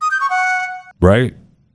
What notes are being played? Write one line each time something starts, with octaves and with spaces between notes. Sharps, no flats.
D#6
G6
C#6
F#5